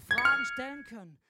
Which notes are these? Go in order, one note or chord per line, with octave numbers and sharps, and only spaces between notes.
G#6
C#7
F6